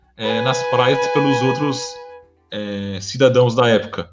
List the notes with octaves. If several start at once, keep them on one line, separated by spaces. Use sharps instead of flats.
B4 G#5